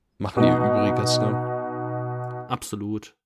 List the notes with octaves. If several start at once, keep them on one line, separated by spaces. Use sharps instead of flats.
B2 D#4